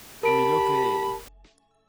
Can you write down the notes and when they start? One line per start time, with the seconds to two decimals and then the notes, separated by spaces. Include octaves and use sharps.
0.23 G4 A#4 A5 B5 D7